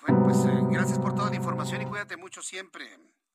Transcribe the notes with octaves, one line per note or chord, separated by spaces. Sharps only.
G#2 C3 F#3 G3 B3